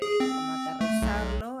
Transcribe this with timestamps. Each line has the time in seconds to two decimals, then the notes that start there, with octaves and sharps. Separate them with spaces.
0.02 G#4
0.20 C4
0.81 A3
1.02 B1